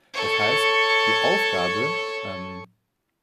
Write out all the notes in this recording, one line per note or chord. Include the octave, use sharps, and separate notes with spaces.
A4 C#5